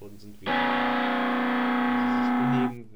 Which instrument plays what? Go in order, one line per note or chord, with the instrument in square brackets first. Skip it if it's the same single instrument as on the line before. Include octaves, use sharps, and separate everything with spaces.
[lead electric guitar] B3 C#4